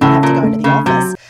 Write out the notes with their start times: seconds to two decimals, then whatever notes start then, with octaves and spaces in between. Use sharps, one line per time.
0.01 A2 C#3
0.23 A#2
0.43 A3
0.64 C#3
0.86 C3 F#3